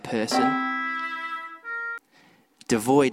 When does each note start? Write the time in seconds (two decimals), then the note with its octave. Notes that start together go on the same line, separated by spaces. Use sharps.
0.31 C4 E4 G5
1.64 A#4